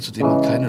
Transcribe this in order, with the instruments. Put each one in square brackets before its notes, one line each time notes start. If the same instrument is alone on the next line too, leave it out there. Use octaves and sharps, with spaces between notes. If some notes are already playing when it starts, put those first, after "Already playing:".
[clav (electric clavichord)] C#3 E3 G#3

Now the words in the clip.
zu denen man keine